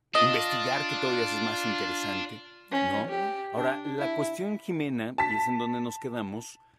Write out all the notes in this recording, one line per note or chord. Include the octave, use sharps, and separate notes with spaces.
D4 F4 D#5
C#4
G4
D4
E4
A5 B6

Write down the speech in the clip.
investigar que todavía es más interesante. ¿no? Ahora, la cuestión, Jimena, y es en donde nos quedamos,